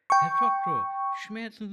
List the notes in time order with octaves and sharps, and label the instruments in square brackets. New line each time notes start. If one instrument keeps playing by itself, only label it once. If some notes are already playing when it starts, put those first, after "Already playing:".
[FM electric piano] G5 C#6